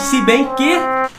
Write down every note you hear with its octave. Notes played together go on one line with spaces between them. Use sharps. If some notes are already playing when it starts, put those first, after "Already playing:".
Already playing: C#4
C4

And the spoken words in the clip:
Se bem que.